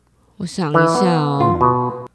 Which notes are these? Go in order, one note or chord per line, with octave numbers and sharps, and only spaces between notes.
E3
B3
F4
B2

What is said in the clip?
我想一下哦。嗯、